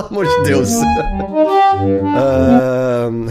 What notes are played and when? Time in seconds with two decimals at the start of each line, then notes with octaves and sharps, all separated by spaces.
0.21 B4
0.37 G2
0.67 A#3
0.80 G#5
1.06 G3
1.31 D#4
1.46 G4
1.74 G2
2.00 D4
2.25 F2
2.45 B3